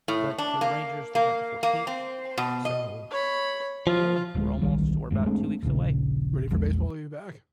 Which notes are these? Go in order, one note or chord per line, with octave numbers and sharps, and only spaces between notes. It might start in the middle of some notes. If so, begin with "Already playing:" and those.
A2
D4
A#3
A#3
A#3
C4
B2
D#5
C#5 B5
F3 F4
D1 D2 E3 G#3
D1 B1 D#3 G3
E1 G2 C#3 G#3
G#3 A3 C4 D4
D#1 A#1 C#3
A#1 E2 G#3